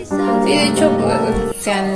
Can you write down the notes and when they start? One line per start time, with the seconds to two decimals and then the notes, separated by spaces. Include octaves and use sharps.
0.11 G3 D4
0.28 A#3
0.34 G3
0.44 A#3
0.55 C3
0.61 A3
0.77 G3 A#3
1.00 C3
1.11 A4
1.21 C3